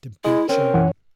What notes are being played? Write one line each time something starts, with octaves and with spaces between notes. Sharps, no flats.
G#3 E4
C4 C#4 A#4
F#2 E3 F#5